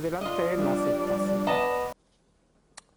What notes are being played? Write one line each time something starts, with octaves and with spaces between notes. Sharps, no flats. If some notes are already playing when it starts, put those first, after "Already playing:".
F4 D5 D#5
F3 G3 D4
B3 D#5 A5